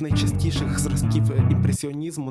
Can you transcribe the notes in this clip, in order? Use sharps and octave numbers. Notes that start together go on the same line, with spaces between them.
D#1 G#1 G3 D4
F#1
F#1 D3 C#4
A2
F#2 B2 E3 F#3